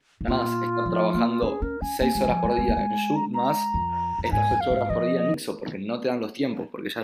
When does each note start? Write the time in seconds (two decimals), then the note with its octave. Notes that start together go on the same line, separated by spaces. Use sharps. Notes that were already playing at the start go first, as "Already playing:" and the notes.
0.21 G#2
0.27 A#2 F4
0.86 F3
1.14 A#3
1.42 C#4 G#4
1.62 C#4 A#4
1.81 C#4 G#5
2.01 A#3 G#5
2.15 G#3
2.24 D#3
2.29 F3
2.44 G#3
2.58 G#3
2.68 A#3
2.77 G#3
3.16 A#5
3.34 A#5
3.74 F2
4.18 F2
4.24 A#5
4.32 G#2 G#5
4.51 F2
4.61 F5
4.70 G#2
4.90 F3 D#5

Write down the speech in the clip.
más estar trabajando 6 horas por día en Shup, más estas ocho horas por día en Mixo, porque no te dan los tiempos, porque ya